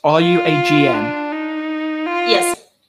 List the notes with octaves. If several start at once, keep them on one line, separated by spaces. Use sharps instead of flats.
F4
D4
D#4
F4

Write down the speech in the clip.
Are you a GM? Yes,